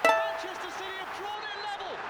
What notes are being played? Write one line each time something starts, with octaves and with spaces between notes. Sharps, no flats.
E5 A5